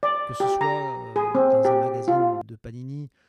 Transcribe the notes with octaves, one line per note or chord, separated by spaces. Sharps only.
D5
G4
A#5
G#4
C4
G4
F4